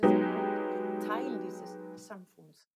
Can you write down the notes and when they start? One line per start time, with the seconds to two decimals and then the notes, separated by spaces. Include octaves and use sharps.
0.03 F#3 G#3 B3 D#4 G4